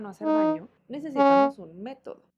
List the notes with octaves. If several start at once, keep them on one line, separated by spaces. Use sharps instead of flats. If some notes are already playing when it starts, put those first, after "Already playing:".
D#4
C#4